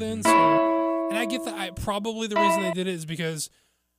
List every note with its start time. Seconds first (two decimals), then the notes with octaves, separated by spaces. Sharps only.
0.25 E4 C#5
2.36 E4 B5